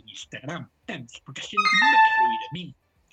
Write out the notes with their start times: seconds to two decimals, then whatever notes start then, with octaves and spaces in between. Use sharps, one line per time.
1.57 D#6
1.65 C7
1.74 A#6
1.82 A5